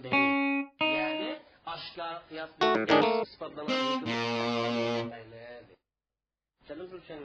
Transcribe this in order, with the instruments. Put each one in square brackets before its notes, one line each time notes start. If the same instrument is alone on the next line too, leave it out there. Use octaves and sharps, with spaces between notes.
[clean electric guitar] C#4
D#4
[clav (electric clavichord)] A3 F#4
A2
A2 D#3 D4 G#4
A3 A#3
[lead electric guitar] C4
A#2